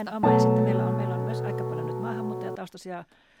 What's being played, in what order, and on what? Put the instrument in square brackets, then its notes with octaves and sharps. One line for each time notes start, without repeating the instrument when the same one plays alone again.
[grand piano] B2 F#3 A3 A5